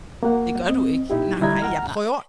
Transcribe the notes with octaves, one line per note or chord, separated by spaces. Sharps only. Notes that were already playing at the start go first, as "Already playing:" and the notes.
A#3 F#4 F#5
C4 D#5
A#2 D#4 E4 G4
D3 G3 E4 D#5 A#5 G#6
F#5 A#5 F6